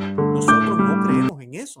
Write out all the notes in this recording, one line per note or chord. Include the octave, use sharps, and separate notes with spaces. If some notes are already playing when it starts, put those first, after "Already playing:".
Already playing: G2
D3 A3
A2 D6 G6
G3
C3